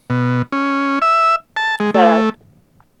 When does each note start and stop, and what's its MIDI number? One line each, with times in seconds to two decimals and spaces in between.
0.10 0.42 47
0.52 0.99 61
1.02 1.36 76
1.57 1.76 81
1.80 1.91 56
1.94 2.29 57